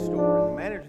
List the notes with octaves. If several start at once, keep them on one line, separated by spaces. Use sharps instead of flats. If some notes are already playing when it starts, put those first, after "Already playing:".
Already playing: G#2 F3 G#3
D4